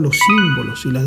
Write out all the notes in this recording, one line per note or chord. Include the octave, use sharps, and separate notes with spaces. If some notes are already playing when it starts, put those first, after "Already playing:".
C#7
B5
D#6
F#6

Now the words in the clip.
los símbolos y las